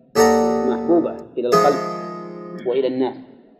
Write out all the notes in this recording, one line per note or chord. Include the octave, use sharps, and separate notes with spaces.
D#2 G4 A4 D5 F#5 A#5
D#3 F3 G#3 G#4 E5